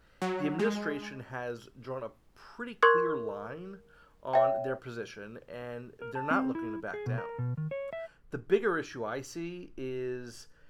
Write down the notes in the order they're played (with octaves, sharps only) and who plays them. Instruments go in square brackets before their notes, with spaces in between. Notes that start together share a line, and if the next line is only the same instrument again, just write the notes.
[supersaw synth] F#3
G#3
[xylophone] A#4 C6 C#6 D#6 F#6 G#6
C#5 E5 G5
[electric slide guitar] A#4
A5
C4
E4
G#4
B2
A#4
B2
D#3
C#5
E5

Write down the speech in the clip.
The administration has drawn a pretty clear line on their position, and they're not looking to back down. The bigger issue I see is